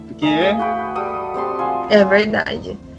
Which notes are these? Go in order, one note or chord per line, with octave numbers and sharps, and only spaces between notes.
A#4 D#5 E5 G#5
G#4 D#5 F5
F#4 B4 G5
G3 F#4 A4 D#6
G3 C4 A5 C6
F4 C5 F#5 G#5